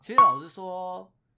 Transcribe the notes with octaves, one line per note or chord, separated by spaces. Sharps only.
C#6